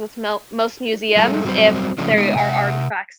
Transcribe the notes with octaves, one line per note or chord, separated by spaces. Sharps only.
G3 G#3 E4 A4
F#3 G3 C4 D4 C5
C#3 F3 G#3 A3 C#4 D4
G#3 A3 B3 D#4
C3 E5 F#5